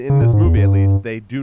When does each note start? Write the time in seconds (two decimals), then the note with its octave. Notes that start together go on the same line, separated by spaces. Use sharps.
0.10 C#3
0.21 A#2
0.33 G#2
0.45 E2
0.57 G2